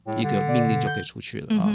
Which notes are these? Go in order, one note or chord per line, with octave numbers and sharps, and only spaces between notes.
A2 G#3
D3 G3
D5
B2
G6